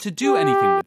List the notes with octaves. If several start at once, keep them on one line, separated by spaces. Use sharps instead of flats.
G4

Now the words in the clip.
to do anything with